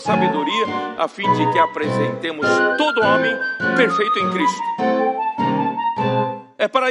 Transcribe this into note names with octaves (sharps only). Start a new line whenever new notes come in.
D#3 F#3 A3 C#4 G#5
A5
A#5
C6
A#3 D4 F#4
B2 F#3 B3 D#4 G#4 B5
A#5
B5
B2 G3 C4 E4 A4
C4 F4 G#4 B4 D#5 F6
F#6
G6
F6
E3 A3 C4 F4 F#6
G6
G6
F3 A3 C#4 F#4 F#6
F6
D#6
D#6
F#3 A#3 C#4 D#6
B5
A#5
A3 C4 E4 A4 F#5
G5
A5
C3 D#3 G3 A#3 C#4 A#5
A5
A#5
B2 G#3 C4 A5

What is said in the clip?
sabedoria, a fim de que apresentemos todo homem perfeito em Cristo. É para